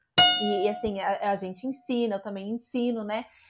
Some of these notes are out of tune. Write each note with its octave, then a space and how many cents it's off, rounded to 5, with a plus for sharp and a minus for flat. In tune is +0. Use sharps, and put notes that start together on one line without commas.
F#5 -45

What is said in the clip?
E, e assim, a, a gente ensina, eu também ensino, né?